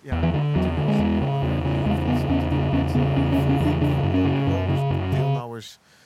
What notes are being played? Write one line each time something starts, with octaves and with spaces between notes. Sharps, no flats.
E2
E3
D3
E2 F#3
D3
G#3
E2
C#3
E2
C#3
E2 G#3
C#3 B3
E2 C#4
C#3 D4
E2 C#4
C#3 B3
E2 C#4
C#4
C#3
C#4
E2
D4
C#3 D4
F#2
C#4
C#3
F#2
C#3
F#2
C#3